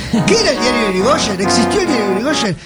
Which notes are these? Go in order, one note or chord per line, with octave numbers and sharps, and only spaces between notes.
F#2 C#3 G#3 B3 D#4
G#3 D#4 F#4 C#5
F#2 C#3 F3 G#3 B3
F#2 F3 B3 F4
A#2 G#3 B3
A#2 F#3 C#4 G#4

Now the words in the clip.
¿Qué era el diario de Irigoyen? ¿Existió el diario de Irigoyen?